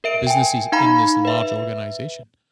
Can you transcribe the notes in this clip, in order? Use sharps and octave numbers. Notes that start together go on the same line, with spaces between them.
A#4 E5 D7
G5 G#5
D#4 F5 A#5 B5
B4 E5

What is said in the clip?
businesses in this large organization